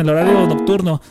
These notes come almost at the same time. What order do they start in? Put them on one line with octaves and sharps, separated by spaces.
G#4 B3 A#3 E4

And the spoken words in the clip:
el horario nocturno.